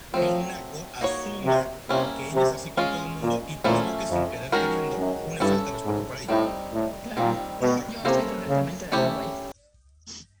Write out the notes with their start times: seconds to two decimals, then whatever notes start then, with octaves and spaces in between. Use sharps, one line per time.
0.13 F3 F#3 A3 C4
1.01 A#3 D#4 F#4 A#4 C#5
1.45 C3
1.89 C3 G3 A#3 C#4 E4
2.33 C3
2.77 G#3 C#4 F4
3.21 A#2
3.64 A#2 F3 A3 C#4 E4
4.09 F2
4.52 D#3 G#3 C#4 F#4 A#4
4.96 F#2
5.40 G2 C#4 E4 A4
5.84 G#2
6.28 A2 G3 C4 D#4
6.72 A2
7.17 A#2 D#3 G3 C4
7.61 B2
8.04 C3 A#3 C#4 E4 A4 C5
8.48 C#3
8.92 C3 A3 C#4 E4 G4